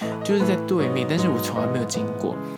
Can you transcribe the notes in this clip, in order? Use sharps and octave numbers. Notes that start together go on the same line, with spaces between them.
A2 E3 A3 D#5
B4
D#5
A4
A2 E3 A3 B4
G#2 F#3 B3 D#4 C#5
G#2 F#3 B3 D#4
G#2 E3 B3 D#5
G#2 E3 B3
C#3 E3 G#3